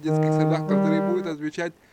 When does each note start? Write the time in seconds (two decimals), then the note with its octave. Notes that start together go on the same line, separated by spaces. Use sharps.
0.05 D#3
0.68 G3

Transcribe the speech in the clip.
детских садах, которые будут отвечать